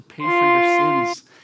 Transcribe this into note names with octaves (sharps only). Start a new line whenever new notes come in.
F4 C6